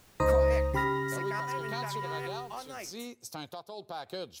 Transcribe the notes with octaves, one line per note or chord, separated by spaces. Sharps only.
C#2 D#4 C5 A#5 D#6 A#6
C#3 G4 B5 F6 A#6